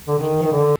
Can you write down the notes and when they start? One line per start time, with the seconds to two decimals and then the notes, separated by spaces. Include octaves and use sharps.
0.07 D3
0.18 D#3
0.42 D#3
0.52 D3